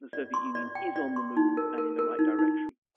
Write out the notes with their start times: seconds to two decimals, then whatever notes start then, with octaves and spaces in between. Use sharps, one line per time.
0.13 D5
0.34 C6
0.55 D5
0.75 G5
0.96 D5
1.16 C6
1.37 D#4
1.57 A#4
1.78 A#4
1.99 A#4
2.19 D#4
2.39 D#4